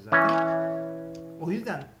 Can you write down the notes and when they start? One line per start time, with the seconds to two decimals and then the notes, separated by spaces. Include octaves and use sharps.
0.12 E3 C#4